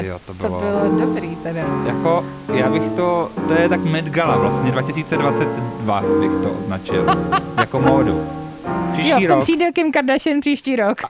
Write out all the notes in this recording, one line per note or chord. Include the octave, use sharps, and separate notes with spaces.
F2 D#3 A3
C#2 C#3 F#3
A2 A3 D#4 A4
F#2 D#3 F#3
C#2 C3 F#3 A#3
A#2 A3 C#4 A4
F#2 D#3 A#3
D#2 C#3 F3 A#3 C#4
D#2 D#3 A#3 C#4
C2 C3 F3 C4 F4